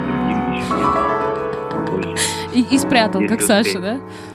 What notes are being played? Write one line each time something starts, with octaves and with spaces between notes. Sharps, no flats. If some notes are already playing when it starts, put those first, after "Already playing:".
Already playing: D2 C#3 F#3 B3
C#3 G#3 C#4 E4 C#6 E6
B5 D6
C#5 E5
A4
B4
F#2 E3 A3 E4
A4
G#2 F#3 C#4 E4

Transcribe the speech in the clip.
другим еще нет. Попозже. И, и спрятал, Если как Саша, успею. да?